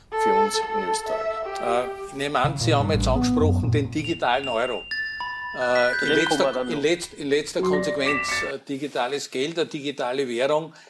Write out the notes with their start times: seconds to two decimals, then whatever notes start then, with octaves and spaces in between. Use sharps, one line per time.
0.12 A4
0.63 A4
1.09 E5
1.45 G4
2.44 C#3
2.61 A#2
2.80 G2
2.94 A1
3.15 B3
3.41 F#2
3.63 A#2
4.04 F7
4.44 F7
4.91 A6
5.20 B5
5.61 F#6
5.75 B6
5.93 G6
6.07 G7
7.59 F#3 C6
7.72 D5 A#6
8.05 D6 B6 E7
8.29 A6 C#7